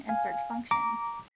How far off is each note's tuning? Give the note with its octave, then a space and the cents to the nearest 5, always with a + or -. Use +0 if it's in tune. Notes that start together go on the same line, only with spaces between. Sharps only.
F5 +0 G#5 +0
A#5 +0 D6 -15